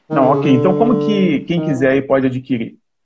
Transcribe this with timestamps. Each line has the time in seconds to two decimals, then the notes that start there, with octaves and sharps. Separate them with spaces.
0.10 D#3
0.22 D3
0.33 C#3
0.43 D3
1.56 D#3
1.76 E3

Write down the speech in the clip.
Não, ok. Então, como que quem quiser aí pode adquirir?